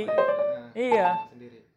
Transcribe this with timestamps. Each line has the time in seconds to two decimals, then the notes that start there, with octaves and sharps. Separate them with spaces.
0.08 D#5
0.18 C5
0.28 D5
0.39 D5
0.91 A5
1.05 A5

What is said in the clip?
apa yang udah, ah, Iya. omongan sendiri.